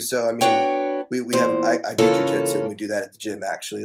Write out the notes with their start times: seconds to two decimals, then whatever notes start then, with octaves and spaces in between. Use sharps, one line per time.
0.41 B3 D4 F#4 C#5 G5
1.33 E2 A#2 C5
1.98 C#3 E3 A#3 C#4 F4 A4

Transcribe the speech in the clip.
So I mean, we we have I, I do jujitsu and we do that at the gym actually.